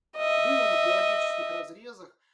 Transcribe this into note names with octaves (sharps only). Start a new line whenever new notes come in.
D#5 E5